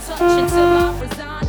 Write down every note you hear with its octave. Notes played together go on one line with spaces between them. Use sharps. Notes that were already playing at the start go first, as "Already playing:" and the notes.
F4
F4